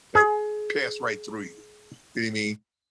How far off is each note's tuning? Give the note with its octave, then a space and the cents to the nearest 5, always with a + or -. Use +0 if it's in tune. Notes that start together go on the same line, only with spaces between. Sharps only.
G#4 +25